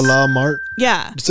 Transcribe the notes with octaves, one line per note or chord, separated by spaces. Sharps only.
G6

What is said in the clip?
la Mart. yeah It's